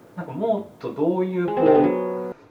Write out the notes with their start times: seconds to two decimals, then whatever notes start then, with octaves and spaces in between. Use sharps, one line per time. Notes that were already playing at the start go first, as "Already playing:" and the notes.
1.48 G#3
1.57 C4
1.66 C3
1.75 B3
1.84 F#3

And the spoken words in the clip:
なんかもっとどういうこ